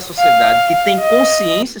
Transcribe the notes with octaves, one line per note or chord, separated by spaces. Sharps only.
F5
D#5